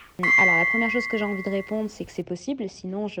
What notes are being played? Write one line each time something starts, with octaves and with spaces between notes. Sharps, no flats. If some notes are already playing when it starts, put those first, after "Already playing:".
C#6 B6 C7